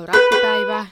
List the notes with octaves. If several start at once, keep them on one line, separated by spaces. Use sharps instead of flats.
B4
B4